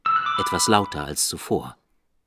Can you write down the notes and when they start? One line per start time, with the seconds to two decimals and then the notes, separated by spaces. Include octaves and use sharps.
0.06 E6
0.16 F#6
0.26 D6
0.36 B5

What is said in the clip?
etwas lauter als zuvor.